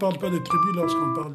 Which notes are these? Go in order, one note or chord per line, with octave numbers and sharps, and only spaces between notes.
C5
D6
E4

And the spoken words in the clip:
parle pas de tribus lorsqu'on parle